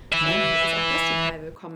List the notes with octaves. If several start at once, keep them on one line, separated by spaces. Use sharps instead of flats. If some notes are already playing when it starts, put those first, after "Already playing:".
B4 E5